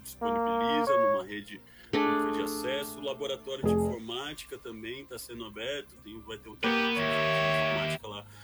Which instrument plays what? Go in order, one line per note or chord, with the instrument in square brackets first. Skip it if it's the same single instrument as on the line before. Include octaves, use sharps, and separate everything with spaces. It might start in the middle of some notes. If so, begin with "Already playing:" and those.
[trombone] A#3
C#5
[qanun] A3 D4 G#4
[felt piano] F1 G#4
[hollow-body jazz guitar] A#3 [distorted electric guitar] B3 B4 [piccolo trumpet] G4
[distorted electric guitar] D#2 [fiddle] G4 E5 [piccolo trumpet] C#5